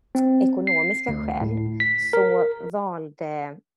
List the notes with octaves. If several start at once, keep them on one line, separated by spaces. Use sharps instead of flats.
C4
C7
D2
A2
B6
A#4